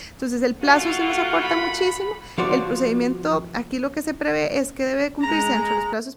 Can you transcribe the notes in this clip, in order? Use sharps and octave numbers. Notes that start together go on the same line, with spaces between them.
A3 A#3 F4 F#4 F#5
B5
F3 F4 F#4 C5 D5
G#3 A#5